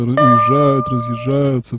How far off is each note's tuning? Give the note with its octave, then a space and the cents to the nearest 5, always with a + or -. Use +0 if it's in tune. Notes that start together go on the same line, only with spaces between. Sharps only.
D5 +35